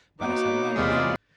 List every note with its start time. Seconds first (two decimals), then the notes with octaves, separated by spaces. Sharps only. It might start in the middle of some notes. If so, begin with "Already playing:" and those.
0.20 A#3 B3 D#4 F#4 C#5 D6
0.76 E2 C3 G#3 F4 D5 D#5 B5